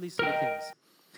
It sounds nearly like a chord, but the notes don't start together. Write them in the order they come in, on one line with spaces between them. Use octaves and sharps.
A#4 G5 D#5